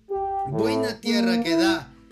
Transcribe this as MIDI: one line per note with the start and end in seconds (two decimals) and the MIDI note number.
0.10 0.45 67
0.52 0.86 45
1.05 1.41 58
1.45 1.71 64